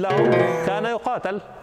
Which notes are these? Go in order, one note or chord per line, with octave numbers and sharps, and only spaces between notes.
C#3
A#2
B2
F3
E3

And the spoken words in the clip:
لهم كان يقاتل